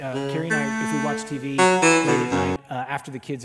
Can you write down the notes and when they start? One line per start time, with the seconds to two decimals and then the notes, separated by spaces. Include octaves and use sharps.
0.14 C#3
0.50 A3
1.58 F#3
1.82 E3
2.07 B2
2.31 F#2